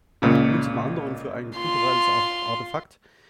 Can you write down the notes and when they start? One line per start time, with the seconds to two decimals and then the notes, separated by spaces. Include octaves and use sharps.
0.22 C#2 A#2 C#3
1.57 F4 C6